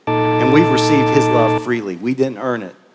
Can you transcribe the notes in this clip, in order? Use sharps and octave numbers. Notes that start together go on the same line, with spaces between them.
A#2 D#4 A4 A5 D6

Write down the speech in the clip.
and we've received his love freely. We didn't earn it